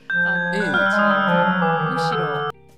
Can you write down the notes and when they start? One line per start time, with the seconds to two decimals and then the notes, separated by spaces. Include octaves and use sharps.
0.10 F3 G6
0.35 G#6
0.60 G3 F#6
0.74 G3 F6
0.86 E6
0.94 G#3
0.99 D#6
1.10 G3 E6
1.28 F3
1.36 F6
1.44 F#3
1.61 E3 D6
1.78 D#3
1.86 D6
1.95 E3
2.12 D3 E6